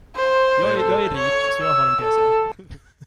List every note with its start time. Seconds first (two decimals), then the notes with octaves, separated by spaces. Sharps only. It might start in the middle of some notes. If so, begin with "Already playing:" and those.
0.16 C5
0.76 A4
1.16 C#5
1.61 E6
2.01 A4